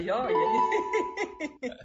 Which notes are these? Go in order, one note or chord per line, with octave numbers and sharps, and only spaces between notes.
F#4 A4
B5
A5
B5